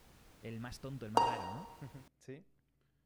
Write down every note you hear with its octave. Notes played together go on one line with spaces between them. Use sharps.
A#5